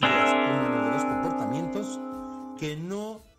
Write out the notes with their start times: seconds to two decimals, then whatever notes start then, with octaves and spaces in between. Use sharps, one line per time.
0.03 C4 D4 G#4 A#4 E5